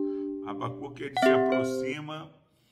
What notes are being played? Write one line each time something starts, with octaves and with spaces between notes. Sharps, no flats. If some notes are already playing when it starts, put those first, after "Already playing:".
Already playing: D4 G4
F#5
C4 G4 E5
C5